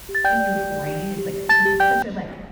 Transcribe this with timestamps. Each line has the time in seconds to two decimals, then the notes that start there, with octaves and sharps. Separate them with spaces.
0.09 G4
0.15 A6
0.24 D5 G5 G6
0.40 D5
0.55 G4
0.71 D5
0.87 G4
1.03 G4
1.19 G4
1.33 G4
1.49 G4 A5 A6
1.65 G4
1.80 D5 G5 G6